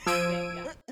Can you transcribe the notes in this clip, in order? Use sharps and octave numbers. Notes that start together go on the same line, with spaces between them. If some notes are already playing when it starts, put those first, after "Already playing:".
F3 E6 G#6 D7 D#7